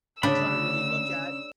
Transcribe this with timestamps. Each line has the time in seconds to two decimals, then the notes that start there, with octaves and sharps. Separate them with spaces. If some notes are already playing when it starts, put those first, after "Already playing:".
0.23 D2 C#3 D4 B5 E6